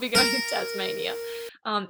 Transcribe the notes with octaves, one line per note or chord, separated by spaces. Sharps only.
A#4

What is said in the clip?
be going to Tasmania. Um,